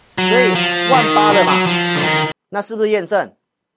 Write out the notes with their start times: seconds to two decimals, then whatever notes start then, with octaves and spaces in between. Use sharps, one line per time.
0.18 F#3
0.55 F3
0.92 D#3
1.29 F#3
1.48 F#3
1.67 F3
1.95 D3
2.04 D#3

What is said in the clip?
所以万八了嘛，那是不是验证？